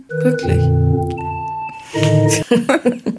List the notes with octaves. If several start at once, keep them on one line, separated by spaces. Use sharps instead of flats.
D#3 B4
F2 A#2 D3 C4
A5
A2 D3 D#3 D#4 D#5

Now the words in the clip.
Wirklich.